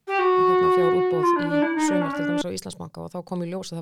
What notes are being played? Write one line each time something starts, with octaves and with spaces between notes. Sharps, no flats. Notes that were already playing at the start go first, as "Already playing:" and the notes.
G4
F#4
F4
D4
D4
E4
D#4
D4
C#4
D4